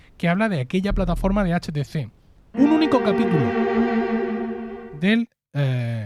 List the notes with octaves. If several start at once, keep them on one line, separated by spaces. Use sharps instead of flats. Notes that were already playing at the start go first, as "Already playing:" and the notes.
D#1
A#3 F#4 G4